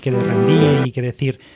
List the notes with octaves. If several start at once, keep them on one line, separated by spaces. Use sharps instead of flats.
E3 G3 B3 G4
G4
A4